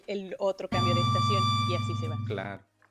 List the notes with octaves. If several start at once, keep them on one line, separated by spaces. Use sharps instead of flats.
G#2 B2 A#3 D6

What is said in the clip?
el otro cambio de estación y así se va. Claro.